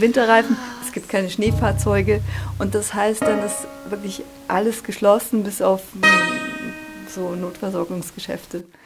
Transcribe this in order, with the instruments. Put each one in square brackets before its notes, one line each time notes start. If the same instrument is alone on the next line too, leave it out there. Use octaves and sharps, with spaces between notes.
[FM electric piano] C#2 G2 C3 D#3
[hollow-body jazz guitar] C#4 [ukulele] D#5
[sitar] D#4 D#5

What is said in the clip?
Winterreifen, es gibt keine Schneefahrzeuge. Und das heißt, dann ist wirklich alles geschlossen, bis auf mm, so Notversorgungsgeschäfte.